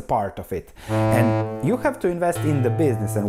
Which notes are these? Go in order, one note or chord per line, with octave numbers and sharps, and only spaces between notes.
A2
A2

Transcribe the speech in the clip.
part of it. And you have to invest in the business. And